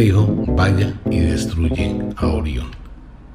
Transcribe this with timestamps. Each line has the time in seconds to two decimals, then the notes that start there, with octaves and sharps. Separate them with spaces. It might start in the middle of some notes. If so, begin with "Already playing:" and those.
0.19 F2 A2
0.28 E2 G#2
0.37 A2 C3
0.48 B2 D3
1.06 A2 C3
1.64 B2
1.71 C3
1.78 G#2 B2
2.22 G#2 B2
2.32 A2